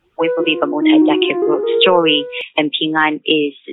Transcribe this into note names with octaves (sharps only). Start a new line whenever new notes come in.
B4
F4
D#4
F#4
F4
G#4
A#4
B4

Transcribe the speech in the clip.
we believe, a multi-decade growth story, and Ping An is